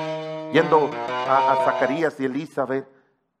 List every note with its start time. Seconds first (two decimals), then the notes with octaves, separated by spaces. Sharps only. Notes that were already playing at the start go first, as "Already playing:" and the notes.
Already playing: D#3
0.57 D3
0.92 A#2
1.08 B2
1.26 C3
1.60 B2